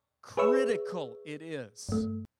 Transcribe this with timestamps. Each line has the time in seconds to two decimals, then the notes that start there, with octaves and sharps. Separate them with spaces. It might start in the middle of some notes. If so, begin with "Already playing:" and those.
0.37 G#4 B4 C#5 E5 C#6 E6
1.89 G2 A3